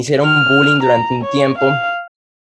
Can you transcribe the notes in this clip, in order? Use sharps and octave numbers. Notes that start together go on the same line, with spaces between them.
F6
A#5
C#5
F5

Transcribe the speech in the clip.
hicieron bullying durante un tiempo